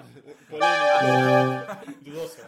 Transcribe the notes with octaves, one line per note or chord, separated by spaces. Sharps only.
D5 G5 G#5
C3